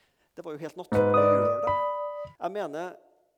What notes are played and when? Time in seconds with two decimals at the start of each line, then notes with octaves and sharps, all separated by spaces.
0.92 G#2 B4
1.14 D5 D#6
1.67 B5